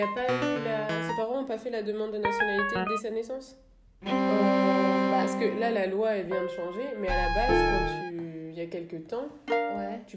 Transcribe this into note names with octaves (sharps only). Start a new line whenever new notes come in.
C6
F#5
B2
D4
D3
E3
A#5
A#4
G#5
C#5
F#3
D#5
G3 C4
C5
D1 G#5
D#3 D#4 F4 A4
D4 A#4 F5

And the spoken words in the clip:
a pas eu la. Ses parents n'ont pas fait la demande de nationalité dès sa naissance? Euh, bah, Parce que là, la loi, elle vient de changer. Mais à la base, quand tu. Il y a quelques temps, ouais. tu